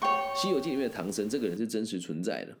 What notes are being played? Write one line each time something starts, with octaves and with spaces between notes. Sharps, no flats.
C#5 G5 C#6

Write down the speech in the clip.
《西游记》里面的唐僧，这个人是真实存在的。